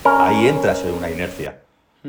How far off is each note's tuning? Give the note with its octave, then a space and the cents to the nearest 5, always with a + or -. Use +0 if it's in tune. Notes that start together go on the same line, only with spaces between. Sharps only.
C#4 +0 A#4 +0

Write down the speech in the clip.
ahí entras en una inercia.